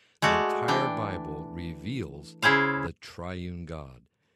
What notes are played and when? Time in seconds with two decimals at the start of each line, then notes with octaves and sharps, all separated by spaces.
0.22 G#3 A3 F#4 D5
0.68 E3 D4 G5
2.42 C#3 E4 G#4 C5 F5